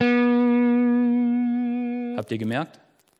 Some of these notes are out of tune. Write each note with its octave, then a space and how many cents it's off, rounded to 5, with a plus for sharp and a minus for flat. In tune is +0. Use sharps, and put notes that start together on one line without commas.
B3 -35